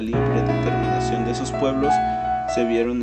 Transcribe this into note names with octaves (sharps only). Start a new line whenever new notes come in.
B1 B2 G#3 B3 C#4
D#4
E4
F#4
F#4
E5
F#5
G#5
F#5
E5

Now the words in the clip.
libre determinación de sus pueblos, se vieron